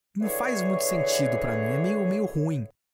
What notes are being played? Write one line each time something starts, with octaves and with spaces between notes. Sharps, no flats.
D3 E3 G#4 C#5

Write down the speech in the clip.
Não faz muito sentido para mim. É meio, meio ruim.